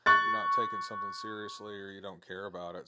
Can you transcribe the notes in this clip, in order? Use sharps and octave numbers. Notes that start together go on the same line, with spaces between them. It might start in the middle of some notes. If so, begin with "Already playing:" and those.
C#6 F#6 A6